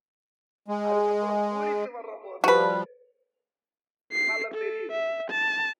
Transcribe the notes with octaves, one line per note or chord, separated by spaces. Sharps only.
G#3
F3 G3 F#4 B4
C7
A4
E5
A5